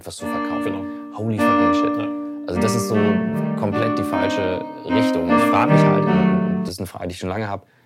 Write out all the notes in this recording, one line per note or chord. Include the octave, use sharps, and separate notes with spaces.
A#3 D4
A#3 D4
G3 A#3
F#3 A3
D#3 G3
D4 F#4
C4 D#4
C4 D#4
A#3 D4
D#3 G3
F#3 A3